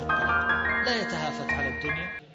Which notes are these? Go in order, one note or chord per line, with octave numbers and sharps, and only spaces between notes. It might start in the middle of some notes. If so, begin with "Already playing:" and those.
Already playing: D#2 D#3
D#6 G6
G6
D6 F6
F6 G#6
A#6
G#6 C7
A#6 D7
D7
G#6 C7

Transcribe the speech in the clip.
الطلب. لا يتهافت على الدنيا